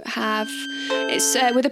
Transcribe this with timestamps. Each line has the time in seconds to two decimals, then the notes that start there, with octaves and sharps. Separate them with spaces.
0.20 C#4 G6
0.90 C3 A4 C5